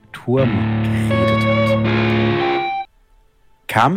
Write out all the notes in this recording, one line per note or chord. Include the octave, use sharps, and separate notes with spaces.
D2 A2
C#5
F4 G#4
G5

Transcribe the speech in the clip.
Turm geredet hat, kam